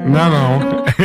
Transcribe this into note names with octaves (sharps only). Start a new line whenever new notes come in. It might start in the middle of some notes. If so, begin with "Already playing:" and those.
Already playing: F3
B3
B3
C#4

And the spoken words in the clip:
Non, non.